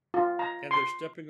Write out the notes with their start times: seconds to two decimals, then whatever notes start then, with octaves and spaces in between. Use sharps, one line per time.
0.14 F4
0.39 A#5
0.71 C6